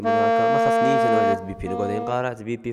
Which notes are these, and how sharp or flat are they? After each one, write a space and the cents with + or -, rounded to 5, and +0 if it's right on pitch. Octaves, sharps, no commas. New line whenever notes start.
A#3 -30
A#3 +25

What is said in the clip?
من هكا. ما خاصنيش أنا وحده تبيبي نقعد نقارع تبيبي